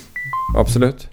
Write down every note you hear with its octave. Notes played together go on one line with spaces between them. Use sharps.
B6
C6
A1
A#2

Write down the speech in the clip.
Absolutt.